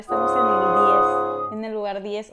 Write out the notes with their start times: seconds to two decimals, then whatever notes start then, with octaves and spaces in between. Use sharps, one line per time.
0.09 G#2 C#3 F4 F#5 D#6